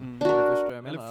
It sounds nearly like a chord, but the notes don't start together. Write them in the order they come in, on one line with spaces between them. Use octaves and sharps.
D4 F#4 A#4